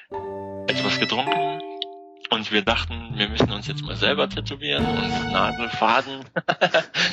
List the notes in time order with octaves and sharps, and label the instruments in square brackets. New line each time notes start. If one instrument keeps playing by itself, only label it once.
[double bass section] G2 [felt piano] G4 A5 [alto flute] D5
[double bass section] C3 [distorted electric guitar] E5
[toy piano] D#4 G4 F5 G#5 A5
[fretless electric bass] E1
C3
C#2
B2
D3
A1
G3
A1
[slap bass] G#1 C#2 A2 [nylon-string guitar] A#3 A4 G#5 [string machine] F#5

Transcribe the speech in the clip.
etwas getrunken und wir dachten, wir müssen uns jetzt mal selber tätowieren und mit Nadel, Faden